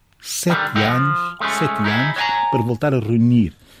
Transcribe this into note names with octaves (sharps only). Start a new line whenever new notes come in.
D3 D#3 G3
G2 A4 D#5 F#5 G5
F3
G#3 A3 C#4
D#4 E4 G#4
C#5 D#5 F#5 G#5 A#5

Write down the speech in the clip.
Sete anos, sete anos para voltar a reunir